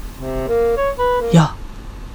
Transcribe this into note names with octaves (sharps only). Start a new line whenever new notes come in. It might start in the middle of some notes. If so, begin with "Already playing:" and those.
C3
A#3
C#5
B4
A#3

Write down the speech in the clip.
いや、